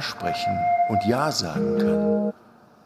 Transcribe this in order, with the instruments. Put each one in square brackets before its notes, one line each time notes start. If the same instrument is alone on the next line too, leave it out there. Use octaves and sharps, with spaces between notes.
[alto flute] F5
[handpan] F3 G#3 [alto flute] A#4
[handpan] G#3